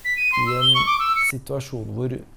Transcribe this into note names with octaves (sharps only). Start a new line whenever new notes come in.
B6
D#7
C6
E6
G7
C#6
D6
E6
C#7